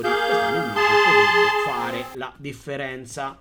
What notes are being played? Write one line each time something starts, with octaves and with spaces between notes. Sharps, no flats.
A#3 G#4 F5 G6
G#4 A5 C6
C4